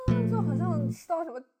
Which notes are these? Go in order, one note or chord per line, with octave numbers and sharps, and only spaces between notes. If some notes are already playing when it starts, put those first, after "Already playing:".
A#2 F3 A3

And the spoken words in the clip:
就好像吃到什么